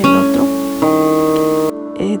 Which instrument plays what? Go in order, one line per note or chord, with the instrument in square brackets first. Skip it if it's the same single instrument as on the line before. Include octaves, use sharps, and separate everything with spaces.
[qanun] C#4
[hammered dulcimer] D#3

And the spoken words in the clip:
el otro eh,